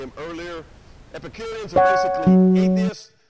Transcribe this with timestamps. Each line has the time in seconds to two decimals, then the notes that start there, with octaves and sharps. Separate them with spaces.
1.76 C#5 F#5
2.27 F#3